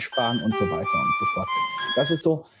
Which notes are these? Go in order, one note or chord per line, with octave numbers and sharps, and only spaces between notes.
G6
G4
D6
C6
G#6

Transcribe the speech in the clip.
sparen und so weiter und so fort. Das ist so